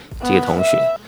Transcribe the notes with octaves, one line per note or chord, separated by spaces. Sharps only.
B3
E5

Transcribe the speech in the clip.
几个同学，